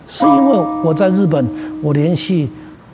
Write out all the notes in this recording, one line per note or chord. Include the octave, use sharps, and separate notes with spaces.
D#4 F5 B5 D6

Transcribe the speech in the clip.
是因为我在日本，我连续